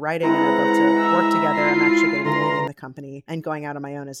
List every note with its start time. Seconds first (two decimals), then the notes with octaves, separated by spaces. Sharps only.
0.23 E3 G#3 C4 E4 F#5 A#5
0.99 E5 E6
1.55 F4 C7
2.25 D3 E3 A#4 A#5 C6